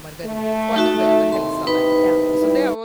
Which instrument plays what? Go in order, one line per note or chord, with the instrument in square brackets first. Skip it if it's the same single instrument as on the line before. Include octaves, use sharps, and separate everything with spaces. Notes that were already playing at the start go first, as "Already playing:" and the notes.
[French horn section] A3
[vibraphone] D#4 F#4 E5
[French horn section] D#2 A2 C3 [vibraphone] C6
[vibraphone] D#4 B4 B5
[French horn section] G3 E4